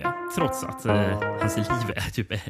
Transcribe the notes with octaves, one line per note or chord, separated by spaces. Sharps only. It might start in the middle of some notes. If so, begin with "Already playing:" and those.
F4
C4
G#2
A#4
E4
F4